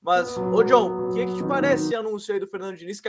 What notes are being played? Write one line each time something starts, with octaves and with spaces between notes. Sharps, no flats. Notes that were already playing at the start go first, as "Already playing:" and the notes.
B3
F#3
F#3
B3
F#3
B3
D#3
D#3